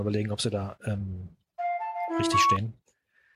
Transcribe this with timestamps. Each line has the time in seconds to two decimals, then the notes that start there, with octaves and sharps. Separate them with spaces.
1.58 F5
1.79 A5
1.94 F5
2.09 E4
2.32 C#6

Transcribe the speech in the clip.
überlegen, ob sie da ähm, richtig stehen.